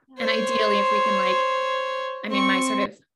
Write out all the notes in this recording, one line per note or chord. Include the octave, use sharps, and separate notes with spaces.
C5 C#5
C4 C#6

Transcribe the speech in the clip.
yeah. And ideally if we can like I mean my sort of